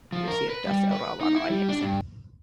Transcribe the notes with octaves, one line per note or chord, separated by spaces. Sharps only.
F3
A#4
B4
G3
B4
D#4
E4
G3
D4
G2